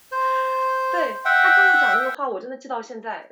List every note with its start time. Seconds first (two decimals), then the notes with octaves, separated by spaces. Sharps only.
0.12 C5
1.25 E5 F#5 G5